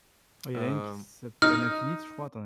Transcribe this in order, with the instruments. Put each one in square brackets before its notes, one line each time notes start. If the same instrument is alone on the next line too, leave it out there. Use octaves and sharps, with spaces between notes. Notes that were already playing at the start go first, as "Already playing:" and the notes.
[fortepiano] D#4 [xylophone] F6